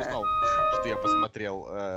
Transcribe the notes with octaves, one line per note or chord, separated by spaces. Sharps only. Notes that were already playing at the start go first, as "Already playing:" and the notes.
Already playing: D#5
D#6
D5
D#5
C5
C5
D#4 D#6